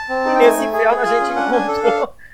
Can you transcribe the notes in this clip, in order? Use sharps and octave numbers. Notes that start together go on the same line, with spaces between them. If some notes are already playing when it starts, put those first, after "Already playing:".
Already playing: A5
C4
D#4
G5
A3 G#5
A3
G#4 G#5
G#4
F4
C#4
D4 F#5
D4 G#5
A4
D4 F5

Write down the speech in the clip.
E nesse inferno a gente encontrou